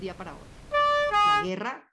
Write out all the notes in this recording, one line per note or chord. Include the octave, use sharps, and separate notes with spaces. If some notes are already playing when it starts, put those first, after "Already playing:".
D5
G#4